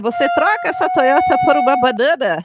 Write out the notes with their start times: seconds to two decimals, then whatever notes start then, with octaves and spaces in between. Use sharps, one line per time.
0.11 F5
0.66 F#5